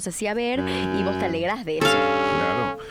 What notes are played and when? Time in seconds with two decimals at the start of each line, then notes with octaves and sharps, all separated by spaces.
0.57 F#2
1.81 G2 C#4 A4 F5